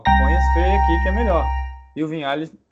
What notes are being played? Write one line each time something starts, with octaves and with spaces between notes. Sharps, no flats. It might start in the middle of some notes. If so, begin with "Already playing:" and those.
C2 G5 A#5 A#6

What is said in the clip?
põe esse freio aqui que é melhor. E o Vinhales